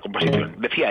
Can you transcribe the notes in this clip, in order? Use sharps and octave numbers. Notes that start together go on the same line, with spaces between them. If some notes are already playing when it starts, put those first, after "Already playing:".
E2
C#3
G#2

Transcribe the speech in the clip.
composición. Decía